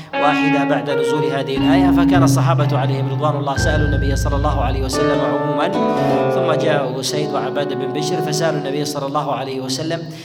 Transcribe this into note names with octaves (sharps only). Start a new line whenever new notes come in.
C#4
A#4
C2 C#4 A#5
C3 C4
B2 D4
A#1 F2 A2 G6
D4 A4 D#5
D4
A3 B3 F#4
C#3
C3
G#3
G#3 F#4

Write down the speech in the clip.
واحدة بعد نزول هذه الآية. فكان الصحابة عليهم رضوان الله سألوا النبي صلى الله عليه وسلم عموما ثم جاء اسيد وعباد بن بشر فسألوا النبي صلى الله عليه وسلم